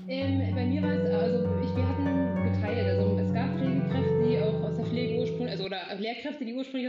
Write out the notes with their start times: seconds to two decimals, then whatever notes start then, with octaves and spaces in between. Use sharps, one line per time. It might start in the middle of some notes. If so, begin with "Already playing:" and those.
Already playing: F#3
0.21 G2
0.52 F#3
0.82 E3 B4
1.13 G3
1.44 F#2
1.75 F#2
2.05 F#3 D5
2.36 G2 C#5
2.67 G2 B4
2.98 F#3
3.29 C#3
3.53 E4
3.60 E3
3.66 F#4
3.78 G4
3.89 F#2 A4
4.21 G3
4.52 G3
4.82 A2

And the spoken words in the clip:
Ähm, bei mir war es, also ich, wir hatten geteilt. Also es gab Pflegekräfte, die auch aus der Pflege ursprünglich, also oder Lehrkräfte, die ursprünglich